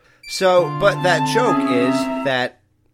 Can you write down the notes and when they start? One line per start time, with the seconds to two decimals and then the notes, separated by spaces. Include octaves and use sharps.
0.23 D7
0.58 D3 F4
0.97 C4 A5
1.46 C4 C#4 G#4 E5
1.85 A#5